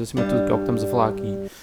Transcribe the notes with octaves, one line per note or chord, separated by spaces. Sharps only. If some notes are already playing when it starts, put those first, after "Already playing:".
G2 G3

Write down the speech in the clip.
acima de tudo, que é o que estamos a falar aqui,